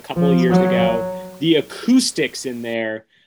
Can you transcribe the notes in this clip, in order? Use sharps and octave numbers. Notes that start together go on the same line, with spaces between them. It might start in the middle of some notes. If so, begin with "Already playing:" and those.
F3
F#3